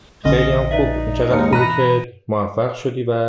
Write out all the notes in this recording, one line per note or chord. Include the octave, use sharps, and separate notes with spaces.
A#1 D3 C#4 D#5
D#4 B4 D5 E5
D#2 G#2 D#6 F6 C#7
B2 E3 A#5 B5 F#6 D#7